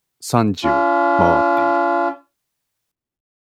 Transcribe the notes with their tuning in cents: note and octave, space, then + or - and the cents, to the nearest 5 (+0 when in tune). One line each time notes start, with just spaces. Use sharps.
C#4 +40 F4 -30